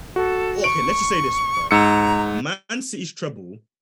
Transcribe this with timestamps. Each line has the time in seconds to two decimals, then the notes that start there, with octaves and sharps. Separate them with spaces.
0.16 F#4 A4
0.64 C#6 D7
1.71 G#2 A#5 E6 C#7